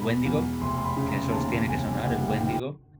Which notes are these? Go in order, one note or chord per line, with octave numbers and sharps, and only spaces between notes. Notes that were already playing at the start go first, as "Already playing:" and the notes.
Already playing: E2 B2 G#3 A#5 B5
E2
F1 C6
C6
B5
C#3
A#5
D#2 A5
F1 G#5
F#1 F#5
G5
D#3